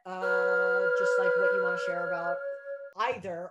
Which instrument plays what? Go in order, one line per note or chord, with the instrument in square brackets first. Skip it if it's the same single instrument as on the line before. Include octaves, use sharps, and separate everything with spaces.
[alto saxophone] B4 [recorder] C#5 [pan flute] F6